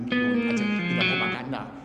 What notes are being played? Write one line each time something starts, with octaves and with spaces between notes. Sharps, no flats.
B3
A#3
G#3
F3
F#3